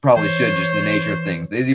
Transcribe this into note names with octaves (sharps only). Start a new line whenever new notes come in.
E3 C5 C#5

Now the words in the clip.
probably should just the nature of things. The Izzy